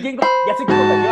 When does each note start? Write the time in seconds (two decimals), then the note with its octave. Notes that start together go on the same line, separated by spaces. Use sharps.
0.22 C5 B5
0.68 G#2 F#4 A5